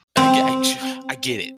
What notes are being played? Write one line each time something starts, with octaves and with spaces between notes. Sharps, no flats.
C4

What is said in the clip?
I get. I, I get it.